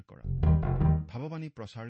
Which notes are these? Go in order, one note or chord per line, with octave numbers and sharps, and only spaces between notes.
F1
D#2 D#3 G3
F1
D#2 D#3 G3